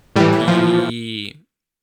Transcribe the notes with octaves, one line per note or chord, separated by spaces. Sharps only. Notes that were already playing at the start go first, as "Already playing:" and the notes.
A2 E3 G3
F3